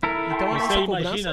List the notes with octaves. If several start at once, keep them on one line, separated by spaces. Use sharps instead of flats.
E4 A4 A#4
G5 A5 C6
E5 C#6